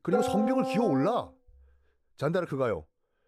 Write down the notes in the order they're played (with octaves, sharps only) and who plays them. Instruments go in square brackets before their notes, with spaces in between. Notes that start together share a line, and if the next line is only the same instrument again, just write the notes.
[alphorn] C4 [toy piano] B4 F#5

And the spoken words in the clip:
그리고 성벽을 기어 올라 잔다르크가요